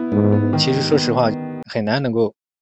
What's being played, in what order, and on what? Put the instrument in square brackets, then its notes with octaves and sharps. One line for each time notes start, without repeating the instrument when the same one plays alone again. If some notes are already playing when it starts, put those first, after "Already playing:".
Already playing: [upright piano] B3 E4
[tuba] G#2 [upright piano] B3
[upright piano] B3
D#3
G3
B3